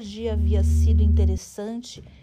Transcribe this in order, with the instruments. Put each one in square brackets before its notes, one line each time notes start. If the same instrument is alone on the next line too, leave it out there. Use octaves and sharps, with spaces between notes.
[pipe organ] D#2